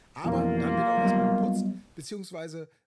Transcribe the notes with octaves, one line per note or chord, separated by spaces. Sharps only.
F2 B2 E3 A#3 F4
F#3 G3 B3